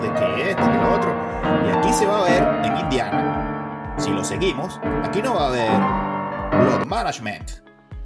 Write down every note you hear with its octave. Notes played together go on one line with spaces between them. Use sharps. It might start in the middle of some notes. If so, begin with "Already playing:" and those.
Already playing: G1 F2 D#3 A#3 D#4 D5
D#5
G1 F2 D#3 A#3 D#4 A#5
C6
G1 F2 D#3 A#3 D#4
A5
G5
D#2 D3 A3 F5
D#5
F5
G5
D#2 D3 A3 G5
D#2 D3 A3
D#2 D3 A3
A5
G1 G2 D3 G3 G5
C6
A#5
D5
G1 G2 D3 G3 D#5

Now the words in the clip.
de que esto, que lo otro. Y aquí se va a ver en Indiana, si lo seguimos, aquí no va a haber load management.